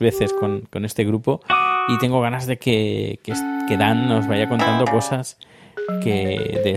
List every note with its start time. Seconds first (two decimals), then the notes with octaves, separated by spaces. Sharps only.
0.10 G4
1.50 F#4 F#5 D6 D#6
3.30 C#4 A4 F#5
4.59 E3 G#3 B3 E4 G5
4.86 C#3 G4 D5
5.77 G#4
5.88 F#3
6.11 F#5
6.25 C#5
6.38 A4
6.55 C5